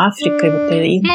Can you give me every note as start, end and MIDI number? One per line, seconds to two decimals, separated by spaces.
0.21 0.81 62